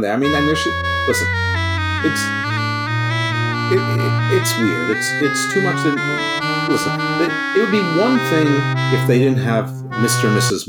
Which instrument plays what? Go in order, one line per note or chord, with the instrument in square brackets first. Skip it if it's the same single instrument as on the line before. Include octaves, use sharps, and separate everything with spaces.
[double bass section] E2 [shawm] C#5
[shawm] C#5
[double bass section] F2
[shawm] C#5
[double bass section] F#2 [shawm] B4
[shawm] A#4
E4
D#4
[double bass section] G#2 [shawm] C#4
[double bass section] A2 [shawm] D4
[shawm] D#4
D4
[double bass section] A#2 [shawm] D#4
[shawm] E4
[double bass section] A#2 [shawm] D#4
[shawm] D4
D4
D4
D#4
E4
[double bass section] B2 [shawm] F4
[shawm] G4
[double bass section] C3
[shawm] G#4
[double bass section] C#3 [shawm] G4
[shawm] F#4
[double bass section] D3 [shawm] F4
[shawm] E4
[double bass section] D#3 [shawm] D4
[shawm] D4
[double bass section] D#3
[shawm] D4
C#4
[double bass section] C3 [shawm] D4
[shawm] D#4
D#4
E4
[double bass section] B2 [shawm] F#4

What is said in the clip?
there. I mean, and there should listen. It's it, it, it's weird. It's it's too much. To, listen, it, it would be one thing if they didn't have Mr. and Mrs.